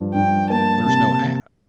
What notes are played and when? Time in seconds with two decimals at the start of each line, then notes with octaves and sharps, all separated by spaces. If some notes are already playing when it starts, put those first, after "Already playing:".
Already playing: G2 F3
0.14 G2 G5
0.49 A#3 A5
0.85 C3 A5